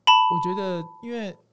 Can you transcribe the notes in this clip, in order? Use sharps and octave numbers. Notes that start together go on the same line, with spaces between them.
A5 B5